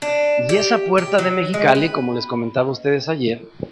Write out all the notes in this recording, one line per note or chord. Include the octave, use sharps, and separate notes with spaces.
D4
G4
G4
F#3
G#3
B4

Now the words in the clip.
Y esa puerta de Mexicali, como les comentaba a ustedes ayer,